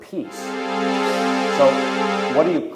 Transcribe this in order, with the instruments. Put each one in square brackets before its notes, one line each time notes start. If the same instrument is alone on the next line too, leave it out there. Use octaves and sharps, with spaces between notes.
[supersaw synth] G3 C4 G#4 A4 F5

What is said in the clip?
peace. So, what do you